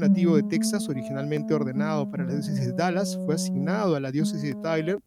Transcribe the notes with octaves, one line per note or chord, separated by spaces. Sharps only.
G3
F#3
G#3
A3
A3
A3
A3
G#3
F3
A3
G#3
G3
F#3
G#3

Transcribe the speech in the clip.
nativo de Texas originalmente ordenado para la diócesis de Dallas, fue asignado a la diócesis de Tyler,